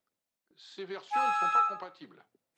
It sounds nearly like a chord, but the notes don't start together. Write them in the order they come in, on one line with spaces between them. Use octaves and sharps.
G#5 E6 D#6